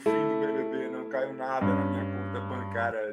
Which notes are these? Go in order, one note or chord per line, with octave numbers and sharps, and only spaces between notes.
A3 E4
G2 C#4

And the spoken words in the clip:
fim do BBB, não caiu nada na minha conta bancária,